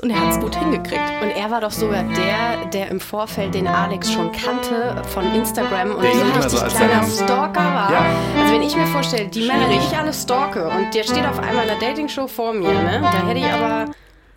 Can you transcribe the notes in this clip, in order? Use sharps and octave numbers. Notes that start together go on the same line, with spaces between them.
B1 A2 E3 F3 E4
F3 F4
D4
A1 A2 E3
E3 E4
G1 F2 E3
F3 F4
A3 A4
B3 B4
B1 B2 G3
A3 A4
B3 B4
B3 B4
C2 B2 G3
A3 A4
G3 G4
F3 F4
C2 B2 E3 G3 E4
D4
E3 E4
D2 C3 F3 G3 F4
G3 G4
A3 A4
F2 C3 G3 B3 B4
A3 A4
A1 G2 F3 G3 G4
F3 F4
D4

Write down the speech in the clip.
Und er hat es gut hingekriegt. Und er war doch sogar der, der im Vorfeld den Alex schon kannte von Instagram und Der so richtig so als kleiner Stalker war. Ja. Also wenn ich mir vorstelle, die Männer, die Schwierig. ich alle stalke und der steht auf einmal in einer Dating-Show vor mir, ne? Da hätte ich aber